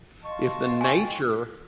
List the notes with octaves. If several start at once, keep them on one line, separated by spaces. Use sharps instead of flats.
D#5 F5 A5 C6 C#6
G5 G#5 C#6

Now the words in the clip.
If the nature